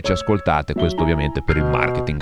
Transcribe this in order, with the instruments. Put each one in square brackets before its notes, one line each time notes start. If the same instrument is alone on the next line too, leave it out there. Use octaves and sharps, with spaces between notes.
[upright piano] C#5 E6
F#3 E5 G7
E4 G#5 A#5
[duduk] B2 [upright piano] F6 G6 C7